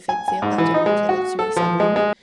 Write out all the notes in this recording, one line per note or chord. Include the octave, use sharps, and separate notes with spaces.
G#5
G#5
G#2
E3
D#4
G#3
F#4
A4
F3
G#3
G#3